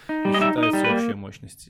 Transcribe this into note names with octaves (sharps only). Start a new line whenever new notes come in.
D#4
G3
D#5
D#4 E5
D#4
D#5
G3
B4
A#3